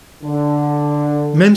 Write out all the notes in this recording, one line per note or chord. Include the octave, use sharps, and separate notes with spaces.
D3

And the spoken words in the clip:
même